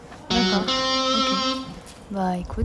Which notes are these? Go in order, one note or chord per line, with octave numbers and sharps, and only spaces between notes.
F#3
C4